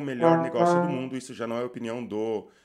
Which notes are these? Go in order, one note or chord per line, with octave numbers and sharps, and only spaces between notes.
E3
F3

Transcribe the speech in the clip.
melhor negócio do mundo. Isso já não é opinião do